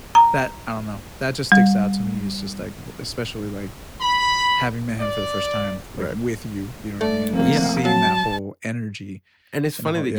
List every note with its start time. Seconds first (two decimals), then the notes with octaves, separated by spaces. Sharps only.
0.15 A#5
1.52 G3
4.01 B5
5.00 D5
7.01 A3 D5
7.33 F3 A#3 C4
7.85 F#3 A5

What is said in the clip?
that i don't know that just sticks out to me it's just like especially like having met him for the first time like Right. with you you know what i mean like Yeah. seeing that whole energy And it's And funny that yeah.